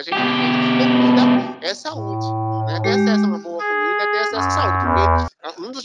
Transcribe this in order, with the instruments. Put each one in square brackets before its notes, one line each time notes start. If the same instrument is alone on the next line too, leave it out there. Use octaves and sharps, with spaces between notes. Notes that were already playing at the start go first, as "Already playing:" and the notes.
[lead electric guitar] B2 G4
[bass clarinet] A2
[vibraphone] G#3 [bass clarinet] G4
[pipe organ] G#4
F#2
E2